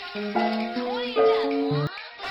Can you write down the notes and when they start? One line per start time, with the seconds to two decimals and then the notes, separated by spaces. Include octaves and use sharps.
0.15 G#3
0.35 A3 F4 B4 F5 G#5
0.76 B3
1.16 C#4 A4 C#5 F5
1.43 C#4
1.71 D3